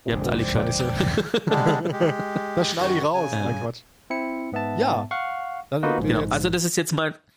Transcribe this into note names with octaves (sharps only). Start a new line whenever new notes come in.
F1 A#1 G#2 D3 C5 D5 G5
D3 G3 G#3 D4
G#3 G4
F#2 D#3 F#4
C#3 G#5
C4 E4 C#7
G#2 B3 E5 A5
F5 F#5 C#6
A#3 B3 D#4 F4 F#4 B4
A#1 G#2